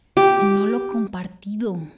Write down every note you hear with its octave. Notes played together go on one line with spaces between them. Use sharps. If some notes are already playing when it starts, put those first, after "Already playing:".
G4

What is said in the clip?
sino lo compartido,